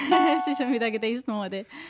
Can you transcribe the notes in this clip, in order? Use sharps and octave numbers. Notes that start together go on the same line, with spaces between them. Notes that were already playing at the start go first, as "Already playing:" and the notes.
F#5 A5 C#6